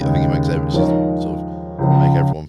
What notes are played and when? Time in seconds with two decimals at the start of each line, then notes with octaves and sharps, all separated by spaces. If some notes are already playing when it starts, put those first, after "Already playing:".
Already playing: D#2 C#3 G#3
0.73 F3 G#3 D#4 A#4 C#5
1.79 C#2 C#3 F3